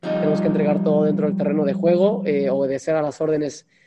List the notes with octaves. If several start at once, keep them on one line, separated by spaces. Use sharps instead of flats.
F3 G3 D#4 G4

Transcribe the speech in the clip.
tenemos que entregar todo dentro del terreno de juego, eh, obedecer a las órdenes